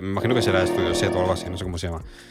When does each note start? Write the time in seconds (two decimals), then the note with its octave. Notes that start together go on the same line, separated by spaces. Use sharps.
0.18 E1 D#4 F4 C#5 D5